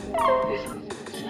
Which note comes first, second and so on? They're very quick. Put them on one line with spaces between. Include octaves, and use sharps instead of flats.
E5 A#5 C#6 C6 C5